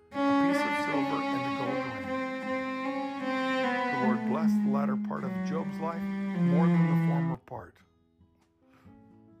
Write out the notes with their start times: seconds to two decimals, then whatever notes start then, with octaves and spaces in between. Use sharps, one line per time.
0.14 C#4
0.53 D4
0.92 C#4
1.70 C4
2.07 C4
2.46 C4
2.85 C#4
3.25 C4
3.63 B3
4.02 A3
4.41 G#3
5.19 F#3
5.57 G3
5.96 G3
6.34 F3
6.74 E3